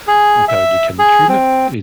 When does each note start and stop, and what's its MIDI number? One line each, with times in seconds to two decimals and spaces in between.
0.08 0.45 68
0.48 0.87 76
0.99 1.27 68
1.29 1.67 60